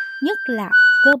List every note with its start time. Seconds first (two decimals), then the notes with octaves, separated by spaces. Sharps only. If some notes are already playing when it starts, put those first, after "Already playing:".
Already playing: G6
0.72 F#6